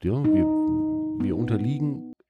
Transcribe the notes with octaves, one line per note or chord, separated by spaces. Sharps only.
D#4
B3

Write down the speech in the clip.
Ja, wir, wir unterliegen